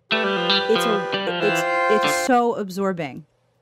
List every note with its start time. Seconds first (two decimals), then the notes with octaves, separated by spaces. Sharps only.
0.11 A3 G4 B4 D5
0.24 G3
0.36 F3
0.49 G3
0.76 F3
1.14 G3
1.27 F3
1.40 E3 F4 C5 G5
2.04 D3